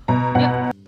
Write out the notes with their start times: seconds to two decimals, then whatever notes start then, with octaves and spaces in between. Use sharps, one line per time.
0.08 B2 A#5
0.35 B2 F#5